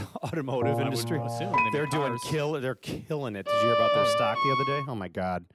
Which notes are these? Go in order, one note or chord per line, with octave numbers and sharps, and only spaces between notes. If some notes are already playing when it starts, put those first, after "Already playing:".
A#2
B5 D#7
D5
C#6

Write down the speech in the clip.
automotive I would industry? assume they They're doing kill. They're killing it. Did you hear about their Oh, yeah. stock the other day? Oh my god.